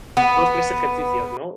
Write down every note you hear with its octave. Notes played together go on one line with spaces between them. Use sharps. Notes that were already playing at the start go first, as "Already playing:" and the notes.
B3